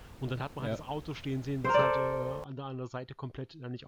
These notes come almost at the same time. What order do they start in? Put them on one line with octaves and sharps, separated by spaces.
C5 A#4 D5 A4